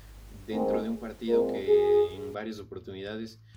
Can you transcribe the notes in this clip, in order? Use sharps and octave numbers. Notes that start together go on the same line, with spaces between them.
G#2 D#3 G#3 C4
A#2 G#3 C4 A#4
G#4